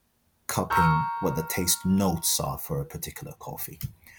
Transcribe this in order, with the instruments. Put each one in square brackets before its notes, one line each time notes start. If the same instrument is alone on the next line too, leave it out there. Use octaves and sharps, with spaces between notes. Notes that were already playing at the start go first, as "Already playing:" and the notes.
[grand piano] A#5 C#6 E6 F6 G6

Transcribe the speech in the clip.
cupping what the taste notes are for a particular coffee